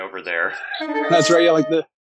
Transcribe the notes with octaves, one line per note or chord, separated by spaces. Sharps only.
D#4
D4
A4
D#5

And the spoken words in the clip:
over there. That's right. Yeah, like the